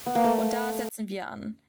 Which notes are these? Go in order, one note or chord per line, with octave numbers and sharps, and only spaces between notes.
B3
A#3
A3